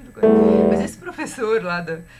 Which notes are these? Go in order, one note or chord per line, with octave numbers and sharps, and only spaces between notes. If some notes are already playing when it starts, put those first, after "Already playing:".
E2 G3 A3